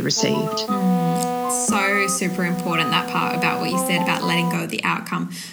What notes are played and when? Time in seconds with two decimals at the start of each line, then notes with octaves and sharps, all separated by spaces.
0.17 A3 A5
0.34 B5
0.46 E6
0.51 D#6
0.68 B3 D#6
1.44 C6
1.68 C4 D#6
1.79 E6
1.91 D#6
2.20 B3
2.70 D#6
3.21 B3
3.72 C4 C6
3.97 A5
4.21 B3 B5